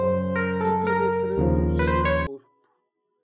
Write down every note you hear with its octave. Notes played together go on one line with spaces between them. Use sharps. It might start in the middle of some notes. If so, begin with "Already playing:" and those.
Already playing: F#2 C#3 C5
A#4
A4
A#4
D#2 C#3 F3
B4
C5
C#5